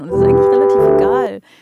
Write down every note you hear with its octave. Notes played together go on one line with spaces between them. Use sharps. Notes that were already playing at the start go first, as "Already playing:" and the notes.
E2 B2 G3 G4 B4
D2 D3 A3